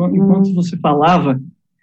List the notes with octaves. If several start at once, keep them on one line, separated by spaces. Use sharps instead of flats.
G3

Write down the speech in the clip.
Enquanto você falava,